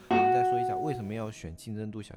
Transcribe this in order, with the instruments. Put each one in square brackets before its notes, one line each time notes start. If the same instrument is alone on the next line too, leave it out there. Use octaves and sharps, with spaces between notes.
[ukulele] F#4